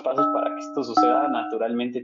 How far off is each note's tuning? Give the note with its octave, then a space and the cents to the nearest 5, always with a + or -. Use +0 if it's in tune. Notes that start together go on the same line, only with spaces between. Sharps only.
D4 +0 D#5 +0 E6 -25
D#4 -10 F#5 +0 E6 +0